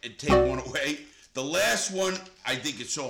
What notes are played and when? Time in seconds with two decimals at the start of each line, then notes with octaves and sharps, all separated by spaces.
0.29 C2 C4 F#4 D5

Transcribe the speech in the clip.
and take one away. The last one, I think it's so